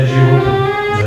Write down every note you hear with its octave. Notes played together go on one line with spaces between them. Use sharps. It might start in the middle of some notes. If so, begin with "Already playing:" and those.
F4
G4
G#4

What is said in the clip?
k životu do